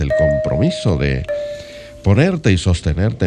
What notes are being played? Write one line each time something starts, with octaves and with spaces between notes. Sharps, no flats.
D#5
D5